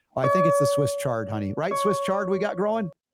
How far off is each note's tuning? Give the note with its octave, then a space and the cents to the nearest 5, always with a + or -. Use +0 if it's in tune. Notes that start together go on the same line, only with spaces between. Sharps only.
C#5 +40
C#5 +10